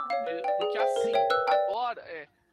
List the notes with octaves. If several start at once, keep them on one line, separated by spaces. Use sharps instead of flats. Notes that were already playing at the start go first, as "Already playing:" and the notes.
Already playing: D6 E6
C#5 F5
B4
D5 G5
G#4
C5 E5 G5
A#4
C#5 E5 G5
B4 E6 F#6
D5 G5